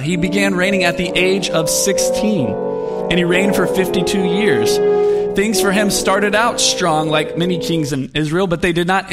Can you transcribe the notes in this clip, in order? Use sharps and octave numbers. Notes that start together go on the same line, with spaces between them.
C#3 E3 A3 D4
F2 C3 F3 B4 C#5
G2 D#3 F#3 A3 D4
F#2 D#3 G3 A#4 C5
B2 F#3 A#3
C#3 F#3 A#3 C#4 A4 B4
D#2 D#3 F#3
C3 D#3 F#3 A3 C#4 A4 B4
D2 C3 F3 A3 F#4 G#4
G2 D#3 G3 B3
C3 D#3 F#3
E2 B2 F#3
A2 F#3 B3 D4 E4 F#4
F#2 D#3 G#3 C4 A4 B4
C3 D#3 G3 C4 A#4 C5
A2 F3 G#3 C#4 A4 B4
C3 D#3 G#3 C4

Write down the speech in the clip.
He began reigning at the age of 16. And he reigned for 52 years. Things for him started out strong, like many kings in Israel, but they did not